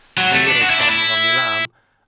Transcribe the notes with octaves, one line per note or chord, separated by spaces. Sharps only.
F#3
A3
D4
F#4
E4
D4
E4